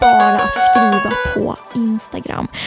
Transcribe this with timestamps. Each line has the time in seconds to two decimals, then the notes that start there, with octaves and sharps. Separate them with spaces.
0.02 F#5
0.20 C#5
0.39 C#5
0.56 F#5
0.75 C#5
0.92 C#5
1.11 B4